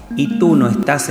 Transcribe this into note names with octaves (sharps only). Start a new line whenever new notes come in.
A#3
G#3
A#3
G#3
G3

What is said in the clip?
y tú no estás